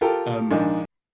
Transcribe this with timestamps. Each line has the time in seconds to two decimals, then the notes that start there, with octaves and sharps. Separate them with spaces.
0.01 F4 G4 A4 A#4
0.51 A#1 G#2 D#3 D4 D#4